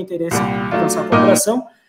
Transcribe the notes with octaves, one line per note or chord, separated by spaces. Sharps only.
C2 A#2 G3
F#3 A3 D4 F4
A#2 G3 A#3 D#4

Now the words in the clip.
interesse em avançar a operação